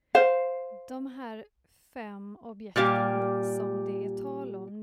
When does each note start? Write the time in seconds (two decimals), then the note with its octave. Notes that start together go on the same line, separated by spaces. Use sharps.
0.15 C5 F5
2.76 A#2 G3 G4 F5